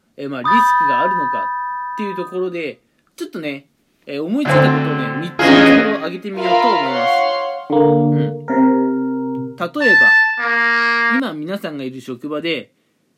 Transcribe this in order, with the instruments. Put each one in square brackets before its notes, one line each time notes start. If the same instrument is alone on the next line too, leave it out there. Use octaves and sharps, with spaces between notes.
[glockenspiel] B5 D#6 G6 A6
[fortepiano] D2 D3 C4
[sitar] G2 E3 G#3 [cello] C#4 D#5 [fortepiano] F4 G#4 F5
[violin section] F4 A#4 E5 F5 B5
C#5 F5 F#5 C6
[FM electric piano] D3 A#3
C3 A#4
[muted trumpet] A5
A#3